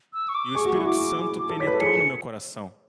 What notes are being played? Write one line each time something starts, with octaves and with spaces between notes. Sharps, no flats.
E6
C#6
D6
G#4 C#6
F#4
E4
F#4 D6
G#4
D6
A4
C#5 B6
B4
A4
G#4 C#7